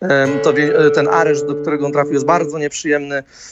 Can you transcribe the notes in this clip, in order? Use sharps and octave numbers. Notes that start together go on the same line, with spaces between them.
D3 C#4